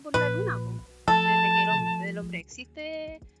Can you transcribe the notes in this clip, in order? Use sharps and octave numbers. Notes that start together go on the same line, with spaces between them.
A#2 F3 B4
F3 A3 A4 A5